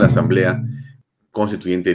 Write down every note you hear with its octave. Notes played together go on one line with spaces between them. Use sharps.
A#2 C#3 A3